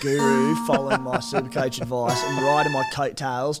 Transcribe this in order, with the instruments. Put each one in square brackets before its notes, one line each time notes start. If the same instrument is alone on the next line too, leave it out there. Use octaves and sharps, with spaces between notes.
[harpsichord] A#3
[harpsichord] E4 F#4 C#6 [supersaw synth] A5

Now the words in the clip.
guru following my super coach advice and riding my coattails